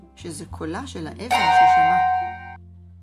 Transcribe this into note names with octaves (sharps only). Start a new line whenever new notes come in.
F#5 G5 A#5 C6